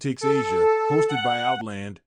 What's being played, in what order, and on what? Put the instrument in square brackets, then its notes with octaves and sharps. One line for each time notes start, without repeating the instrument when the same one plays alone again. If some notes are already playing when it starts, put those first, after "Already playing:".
[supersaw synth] A4
F#5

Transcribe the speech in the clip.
Takes Asia, hosted by Outland,